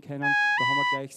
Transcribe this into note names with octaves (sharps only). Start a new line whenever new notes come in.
G#5
B5